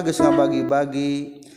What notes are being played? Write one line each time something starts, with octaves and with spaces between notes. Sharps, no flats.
E4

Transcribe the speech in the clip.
geus ngabagi-bagi.